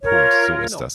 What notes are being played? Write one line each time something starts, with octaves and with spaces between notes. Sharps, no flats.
F4 A#4 C#5